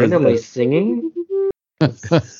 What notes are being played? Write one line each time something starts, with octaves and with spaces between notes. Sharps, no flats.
C#5
A#4
A#4
G4
F4
E4
F4
G4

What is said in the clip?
randomly this? singing. It's